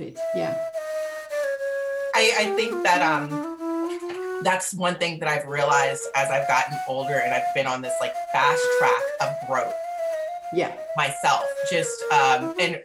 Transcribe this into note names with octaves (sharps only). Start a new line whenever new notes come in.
E5
E5
D#5
D5
C#5
C#5
C5
B4
A#4
G4
A#4
F4
D4
D#4
D4
D4
E4
E4
F4
F4
F#4
A4
A#4
B4
A#4
A#4
E5
F5
F#5
F#5
F5
E5
F5
F5
B4
C#5
D5
D#5
E5
F#5
F5
E5
F5
E5
D#5
F5
F5
D#5
E5
F5
F5
C#5
C#5
A#4
A#4
E4
F#4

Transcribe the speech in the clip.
it. Yeah. I i think that um that's one thing that i've realized as i've gotten older and i've been on this like fast track of growth yeah myself just um and